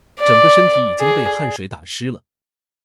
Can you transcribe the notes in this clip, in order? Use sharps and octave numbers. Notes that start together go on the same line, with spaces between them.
D5
G#4